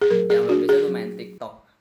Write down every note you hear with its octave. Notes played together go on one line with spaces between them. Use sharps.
G#4
F#3 A#4
G#4
D4 F#4
G#4
F#3